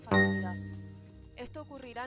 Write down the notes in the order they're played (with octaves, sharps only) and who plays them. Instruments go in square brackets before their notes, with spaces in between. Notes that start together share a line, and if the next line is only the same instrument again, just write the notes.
[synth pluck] G2 A#6